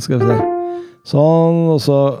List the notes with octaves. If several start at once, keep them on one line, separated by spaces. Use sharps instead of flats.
G4
A4
F4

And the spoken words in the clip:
Skal vi se. Sånn, og så